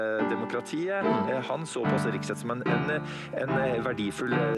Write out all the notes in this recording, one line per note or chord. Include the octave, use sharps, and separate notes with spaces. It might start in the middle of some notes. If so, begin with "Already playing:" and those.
A#2 G3 D4
A2 G3 A#3 E4 A4
G2 D3 A3
D2 D3 F3
D2 C3 E3
D3 F3